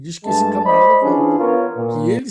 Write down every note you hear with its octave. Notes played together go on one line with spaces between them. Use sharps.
G2 G#3 A3 A5
C5 D5 D#5 B5
E3 C#4 D4 F4 G#4
B3 F4 A#4 C#5
A#2